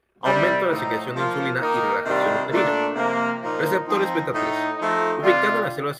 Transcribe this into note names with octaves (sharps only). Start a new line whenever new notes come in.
C3 D#3 G3
A2 F3 A3 D#4
F3 A#3 F4
D#3 A#3 D#4
C3 D#3 G3 D4 F4
A#2 A3 D4
C3 F3 A#3
A#2 F3 A#3 D#4
F3 C4 D#4
A2 A3 D#4
F3 A3 D#4
C3 G3 D4 F4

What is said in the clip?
aumento de la secreción de insulina y relajación uterina. Receptores beta 3 ubicado en las células